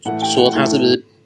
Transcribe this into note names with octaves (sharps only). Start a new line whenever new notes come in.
A2 E3 A3 F#5
G5
F#5
A2 E3 A3